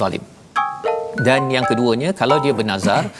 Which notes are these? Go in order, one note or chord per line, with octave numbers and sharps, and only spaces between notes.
G5 G#5 C#6 D#6 E6 G#6
A4 A#4 D#5 F5 A5
F#6
F#5 C6
D5 G5 E6 G#6
G5 A#5 B5 E6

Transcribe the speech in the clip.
zalim. Dan yang keduanya kalau dia bernazar